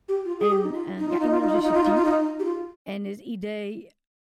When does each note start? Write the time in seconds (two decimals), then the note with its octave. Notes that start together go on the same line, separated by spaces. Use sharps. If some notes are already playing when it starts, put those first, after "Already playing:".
0.09 G4
0.25 F4
0.40 G#4
0.50 G4
0.63 D#4
0.73 F4
0.98 D#4
1.09 F4
1.20 D#4
1.30 F4
1.41 D#4
1.52 F4
1.62 D#4
1.74 F4
1.84 D#4
1.94 F4
2.05 D#4
2.20 D#4
2.39 G4
2.44 F4